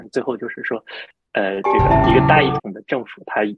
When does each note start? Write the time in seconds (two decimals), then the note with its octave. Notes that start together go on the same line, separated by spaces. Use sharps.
1.64 G4 D5 G#5 A5 C#6
1.79 D#1 G#1 C#3 G5
1.90 C#4 E4 E5 A5
2.04 C#3 F#3 D6
2.36 A4 F#5 G5 D6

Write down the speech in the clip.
最后就是说，呃，这个一个大一统的政府，它